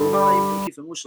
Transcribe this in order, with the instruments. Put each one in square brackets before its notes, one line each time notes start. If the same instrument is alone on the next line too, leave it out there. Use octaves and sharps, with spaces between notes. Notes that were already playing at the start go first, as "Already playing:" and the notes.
Already playing: [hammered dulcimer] G2 D3
G3